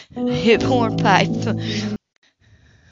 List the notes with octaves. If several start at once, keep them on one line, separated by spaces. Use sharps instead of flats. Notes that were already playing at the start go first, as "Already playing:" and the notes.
B3
A1
E3
A2
G#3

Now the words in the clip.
hip horn pipe